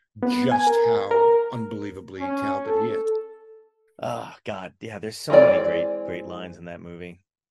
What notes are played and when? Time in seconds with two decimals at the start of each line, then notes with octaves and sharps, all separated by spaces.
0.23 B3
0.52 G#5
0.67 A#4
1.11 A#4
2.19 C#4
2.66 A4
5.30 E3 G#3 C4 F#4 D5